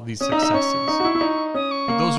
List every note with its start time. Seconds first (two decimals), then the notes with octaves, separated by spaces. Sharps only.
0.20 C#4 D#6
0.32 D#4
0.37 E6
0.43 D#4
0.54 C#4 C#6
0.88 D#4
1.00 F#4
1.05 E4
1.15 E4
1.21 D#4
1.54 C#4 D#6
1.71 C#6
1.88 A#3